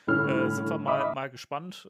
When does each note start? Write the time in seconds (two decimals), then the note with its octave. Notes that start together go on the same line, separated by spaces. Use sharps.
0.07 G1 A2 C#4 F6
0.87 D#5 E5 B5 D6 D#6